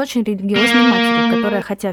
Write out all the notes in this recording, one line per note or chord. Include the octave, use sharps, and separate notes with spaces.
A#3